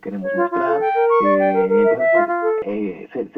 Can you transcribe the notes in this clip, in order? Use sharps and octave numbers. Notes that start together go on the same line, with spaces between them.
C#5
F4
F4
A4
G5
A#4
C#6
D5
G5
A#4
A#4
E5
E5
F4
F4
A4